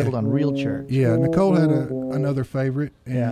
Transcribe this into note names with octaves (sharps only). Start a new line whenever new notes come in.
C#3
E3
D#3
C3